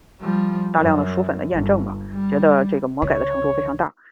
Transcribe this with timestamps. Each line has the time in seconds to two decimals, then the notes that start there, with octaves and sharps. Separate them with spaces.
0.20 F3 G3
0.78 F#2
1.52 G1
2.11 G3
3.02 C#2 C#5